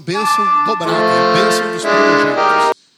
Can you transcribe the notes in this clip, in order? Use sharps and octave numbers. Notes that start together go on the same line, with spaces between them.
A5 D6
F3 A3
G#3 D4 E4
G4 A#4 D#5